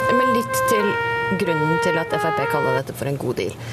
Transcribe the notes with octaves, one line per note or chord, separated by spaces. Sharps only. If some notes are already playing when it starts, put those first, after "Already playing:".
Already playing: C5
C5
A#4
A#4
G#4
A#4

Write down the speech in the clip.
Men litt til grunnen til at Frp kaller dette for en god deal,